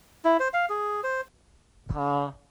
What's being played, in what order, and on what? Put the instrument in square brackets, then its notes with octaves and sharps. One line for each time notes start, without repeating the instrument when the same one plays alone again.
[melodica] E4
C5
F5
G#4
C5